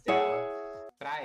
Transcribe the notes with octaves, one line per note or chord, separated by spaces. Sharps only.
E4 G#4 C#5 F#5